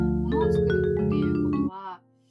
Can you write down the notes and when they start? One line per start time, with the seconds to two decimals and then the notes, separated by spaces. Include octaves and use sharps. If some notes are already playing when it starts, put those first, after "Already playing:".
Already playing: D2 D3 F3 A3 F4
0.32 A4
0.41 F2 C#3 F3 G#4
0.55 G#4
0.70 F#4
0.84 G#4
0.97 F#2 C#3 F3 G#3
1.12 D4
1.22 F4
1.35 D4
1.53 G#3 C#4